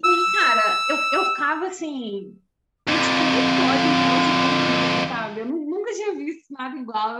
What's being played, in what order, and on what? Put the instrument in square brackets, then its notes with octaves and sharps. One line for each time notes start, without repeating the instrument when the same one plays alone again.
[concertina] E6
[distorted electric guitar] F2 D3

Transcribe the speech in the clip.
E aí, cara, eu, eu ficava assim, gente, como pode um casal ser tão bonito, sabe? Eu nu- nunca tinha visto nada igual.